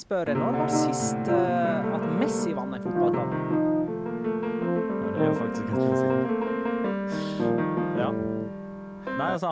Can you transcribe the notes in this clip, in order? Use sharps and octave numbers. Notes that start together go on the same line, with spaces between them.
A#2
C3
D3
D3
C3 D#4
A2
C3 F4
A#2
G3
A3
A#3
A3
G3
F3
D#3 F4
C3
D#3
F3 D#4
A3
A#3
A3
A#3
F3 C4
A3
G3
A3
D#3 C4
A#3
A#3
C3 A#3
C4
A#3
A#3
A3
A#3
C4
A#3
G3
D#3
A#2 F3
D#3
F3
A2 G3
C4